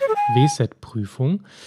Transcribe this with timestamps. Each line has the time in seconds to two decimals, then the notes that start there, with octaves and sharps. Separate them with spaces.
0.01 C#5
0.08 A4
0.16 G#5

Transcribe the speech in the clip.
WSET-Prüfung.